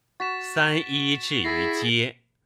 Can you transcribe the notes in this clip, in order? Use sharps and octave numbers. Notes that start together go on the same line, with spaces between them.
F#4 A6 B6 E7
E4 G#4 A6 A#6 C7